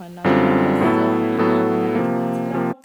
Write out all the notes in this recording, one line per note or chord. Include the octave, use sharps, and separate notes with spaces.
F#2 D3 G3 C4 F4
A2 F#3 B3 E4 A4
A2 F#3 B3 E4 A4
C3 F3 A#3
C3 F3 A#3